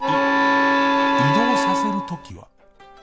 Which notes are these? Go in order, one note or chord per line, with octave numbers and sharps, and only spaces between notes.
C#4 A5 B5